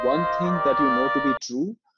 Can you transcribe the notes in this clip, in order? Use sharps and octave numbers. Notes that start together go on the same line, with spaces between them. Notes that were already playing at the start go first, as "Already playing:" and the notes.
Already playing: C5 D#5
A#3 F4
C4 G4 A#4 D5
A#3 D#4 G4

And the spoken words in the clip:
One thing that you know to be true,